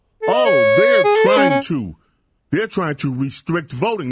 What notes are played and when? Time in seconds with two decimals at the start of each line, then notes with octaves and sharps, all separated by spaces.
0.23 A4
0.33 D#5
0.45 C#5
1.04 G#4
1.16 A4
1.27 C5
1.38 C#4
1.50 C#4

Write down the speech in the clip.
Oh, they're trying to, they're trying to restrict voting.